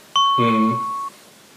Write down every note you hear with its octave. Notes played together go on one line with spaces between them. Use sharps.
C#6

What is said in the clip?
Hm.